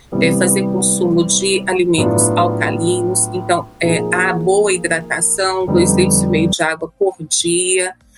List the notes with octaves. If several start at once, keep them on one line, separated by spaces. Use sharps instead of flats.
C3 E3 G3 B3
A2 F#3 B3 D4 F4
A#2 F3 A#3 D#4 G#4
F2 D3 G3 B3 D#4